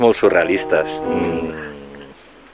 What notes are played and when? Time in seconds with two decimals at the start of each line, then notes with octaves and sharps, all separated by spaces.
0.22 C3
0.55 D#3 F#4
1.02 B3 C4 G#4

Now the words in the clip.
molt surrealistes. Mm,